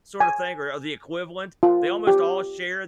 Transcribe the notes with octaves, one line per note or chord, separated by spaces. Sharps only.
G#5
F4
G4